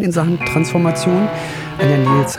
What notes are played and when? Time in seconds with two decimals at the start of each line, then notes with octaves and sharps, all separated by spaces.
0.14 C#2
0.41 B2 C7 D7 D#7
0.86 E3
1.08 D3 D#3
1.79 G3 F#4 C5
2.06 F2 A2 C3 C#5 A#5 C#6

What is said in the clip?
in Sachen Transformation? Anja Niels